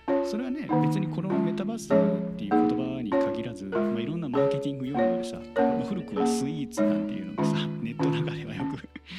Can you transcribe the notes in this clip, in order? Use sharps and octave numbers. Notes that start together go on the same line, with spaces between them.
C#4 F4 C#5
D#3 A#3 D#4
G#3 C#4 F4
F3 G#3 C#4 G#4 C#5
A#3 D#4 G#4
C#4 F4 C#5
G#3 F4 A#4
C#4 G#4 C#5
A#3 F4 C#5
A#3 C#4 A#4 C#5
A#3 C#4 G#4
G#3 D#4 C#5
D#3 G#3 C#4 F4
D#3 C#4 F4
C#4